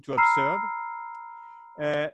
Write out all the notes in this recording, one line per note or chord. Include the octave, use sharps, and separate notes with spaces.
A#5 B5 E6 F6 C7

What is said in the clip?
to observe. Uh,